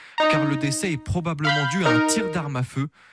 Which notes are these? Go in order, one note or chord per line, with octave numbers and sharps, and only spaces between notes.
D#4 A#5
F5 B5 G6
D#4 A#4